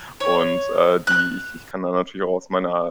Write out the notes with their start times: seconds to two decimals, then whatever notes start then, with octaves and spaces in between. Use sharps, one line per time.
0.20 C#5
1.07 F#6